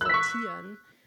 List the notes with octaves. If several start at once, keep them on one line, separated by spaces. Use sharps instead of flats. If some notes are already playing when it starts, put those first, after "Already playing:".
C#6 E6 F#6 B6